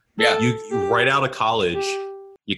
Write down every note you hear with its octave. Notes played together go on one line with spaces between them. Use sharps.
A4
G4
G4